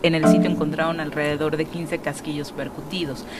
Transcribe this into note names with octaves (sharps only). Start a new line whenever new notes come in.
F3 F#3 A3 D4 A4 E5